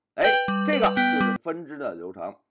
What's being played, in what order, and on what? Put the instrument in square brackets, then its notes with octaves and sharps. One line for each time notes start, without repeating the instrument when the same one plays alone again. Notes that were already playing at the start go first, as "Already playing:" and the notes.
[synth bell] B4 [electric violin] G5
[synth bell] G3
B4
[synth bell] B3 [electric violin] G5
[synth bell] G3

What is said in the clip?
哎，这个就是分支的流程。